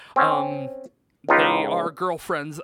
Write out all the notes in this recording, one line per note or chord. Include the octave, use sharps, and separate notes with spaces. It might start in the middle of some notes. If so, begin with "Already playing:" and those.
C4 C#4
C#2 G#2 D#4 F4 G4 B4